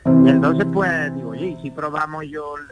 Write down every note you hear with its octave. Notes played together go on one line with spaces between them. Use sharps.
C3 E3 C4